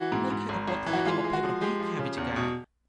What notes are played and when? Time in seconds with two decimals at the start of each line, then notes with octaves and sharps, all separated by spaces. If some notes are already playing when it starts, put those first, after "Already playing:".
Already playing: E3 F#4
0.12 G#2
0.30 G#2
0.49 G#1
0.68 G#1
0.86 E3
0.93 F#4
1.05 G#3 F4
1.24 G#3
1.33 F#4
1.43 F3
1.61 G#3 G4
1.80 F3
1.99 C#3
2.17 E2
2.36 B2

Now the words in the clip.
នៅខេត្តកំពតថ្ងៃទី 27ខែវិច្ឆិកា